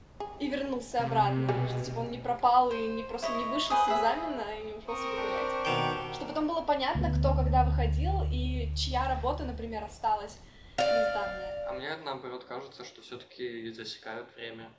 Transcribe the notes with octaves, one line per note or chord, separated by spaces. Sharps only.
G#4
C3
B2 G3 G#3 G#4
C5
E4 C#5 D#5
B4 C5 G#5 D#6
G#4 E5
C4 A#4 C#6 D#6
D4 G4 C#6
B2 D#3 G5
D2 B3
D5 F5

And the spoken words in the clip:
и вернулся обратно. Что типа он не пропал и не просто не вышел с экзамена и не ушел себе гулять. Чтобы потом было понятно, кто когда выходил и чья работа, например, осталась не сданная. А мне наоборот кажется, что все-таки засекают время.